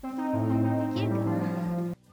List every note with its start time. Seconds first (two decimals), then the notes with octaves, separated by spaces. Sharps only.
0.03 C4
0.18 D#4
0.33 A2
0.49 C4
0.64 D#4
0.79 C4
0.95 A2
1.10 G3
1.25 F3
1.40 F3
1.57 F3